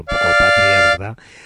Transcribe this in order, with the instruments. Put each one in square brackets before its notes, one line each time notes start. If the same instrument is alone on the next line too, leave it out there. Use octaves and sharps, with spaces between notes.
[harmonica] D5 F5